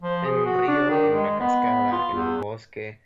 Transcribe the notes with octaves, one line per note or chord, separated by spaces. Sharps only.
F3
G#4
F#4
D4
D#3
G#3
B3
F4
E2